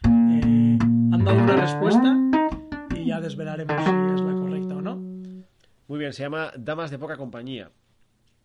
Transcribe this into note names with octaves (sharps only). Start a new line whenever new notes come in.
A#2
A#2
A#2
G2
A2
A#2
C3
D3
C4
D#4
D#4
D4
D4
G3
C3
D3
D#3
F#3